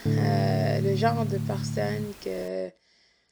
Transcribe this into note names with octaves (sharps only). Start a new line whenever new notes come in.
A2 D3 A3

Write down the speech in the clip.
euh, le genre de personne que,